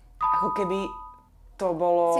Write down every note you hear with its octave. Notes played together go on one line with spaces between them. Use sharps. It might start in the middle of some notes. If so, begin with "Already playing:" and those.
A5 B5 D#6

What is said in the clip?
ako keby to bolo...